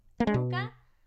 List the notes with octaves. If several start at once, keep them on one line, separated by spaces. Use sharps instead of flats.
A#3
G#3
B2